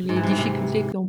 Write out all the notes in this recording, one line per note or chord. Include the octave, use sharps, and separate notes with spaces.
G#2
E3
C3
G#2
C3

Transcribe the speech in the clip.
les difficultés qu'on